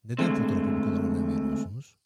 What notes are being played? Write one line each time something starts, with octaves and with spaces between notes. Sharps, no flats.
D3 G#3 A3 C4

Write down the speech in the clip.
Neden fotoğrafa bu kadar önem veriyorsunuz?